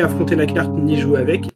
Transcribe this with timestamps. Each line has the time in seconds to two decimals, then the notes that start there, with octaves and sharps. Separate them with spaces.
0.03 G2 C#3
0.47 C#3
0.91 A#3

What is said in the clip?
affronté la carte ni joué avec,